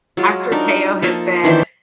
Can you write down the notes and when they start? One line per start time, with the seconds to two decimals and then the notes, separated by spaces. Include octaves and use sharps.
0.17 F#3 G#3 F4
0.52 D4 D#4 A#4
1.02 F3 A#3 A4 D#5
1.44 D#3 E3 D4 C5